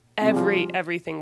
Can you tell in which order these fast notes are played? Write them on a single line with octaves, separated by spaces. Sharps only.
C3 G#3 G3 F3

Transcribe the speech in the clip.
every everything